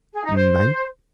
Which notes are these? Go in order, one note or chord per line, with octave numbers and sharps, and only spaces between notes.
G#4
D#4
C5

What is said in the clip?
Nein.